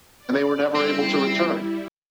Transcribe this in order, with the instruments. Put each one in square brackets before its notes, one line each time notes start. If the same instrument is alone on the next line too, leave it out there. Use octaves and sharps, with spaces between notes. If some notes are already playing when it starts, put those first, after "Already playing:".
[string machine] D5
[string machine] G3 E4 [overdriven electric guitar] C4